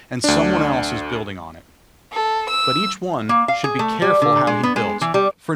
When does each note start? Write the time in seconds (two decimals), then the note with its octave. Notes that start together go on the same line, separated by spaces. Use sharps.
0.24 D2 D4
2.13 A4
2.50 E6
3.29 A#3
3.48 F5
3.64 G#4
3.79 A3
4.02 G3
4.22 D3
4.47 G#3
4.63 B3
4.76 G#3
5.01 E3
5.14 G3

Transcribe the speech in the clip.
and someone else is building on it. But each one should be careful how he builds, for